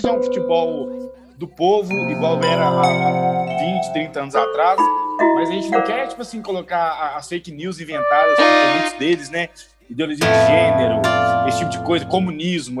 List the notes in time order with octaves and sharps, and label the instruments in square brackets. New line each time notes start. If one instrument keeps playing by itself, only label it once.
[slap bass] B3 [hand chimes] B4 C5
[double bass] C3 F3 [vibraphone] A#3
[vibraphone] F4 D5 [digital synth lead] B5
[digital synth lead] F#5
[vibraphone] E5 G5
[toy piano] A4 C5 C#6
D#4 G#4 B5
E4 F#4 D#5 E5
G#4 A#4 C5 D5 F5 F#5
[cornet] D5
[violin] D#4 F4
[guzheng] F2 A2 A3 B3 E4
F4 D5